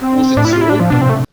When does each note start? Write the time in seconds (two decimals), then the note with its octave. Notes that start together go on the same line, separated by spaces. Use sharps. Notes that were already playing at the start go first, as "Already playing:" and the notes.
Already playing: C4
0.37 A2 D4
0.45 E4
0.53 F4
0.61 E4
0.69 D4
0.80 F3
0.90 B2 D4
1.01 C3 C4
1.09 A3